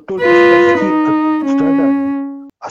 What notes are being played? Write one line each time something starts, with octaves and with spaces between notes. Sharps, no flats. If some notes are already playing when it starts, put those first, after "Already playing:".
F4 B4
D#4
C#4